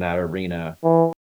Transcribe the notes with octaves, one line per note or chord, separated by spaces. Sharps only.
E3